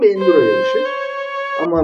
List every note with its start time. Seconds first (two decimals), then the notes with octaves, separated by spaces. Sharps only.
0.17 C5
0.86 C#5